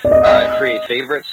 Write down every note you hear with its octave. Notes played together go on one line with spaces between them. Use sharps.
D5
D#5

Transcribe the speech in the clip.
uh, create favorites.